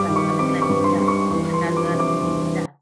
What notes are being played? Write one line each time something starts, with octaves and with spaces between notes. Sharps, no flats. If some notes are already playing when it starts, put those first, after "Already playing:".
Already playing: G2 G3 D6
D#3
C#6
C4 D6
C#6
G2
C6
G3
C#6
E2 C#6
C6
F3
D6
C3
D6
E2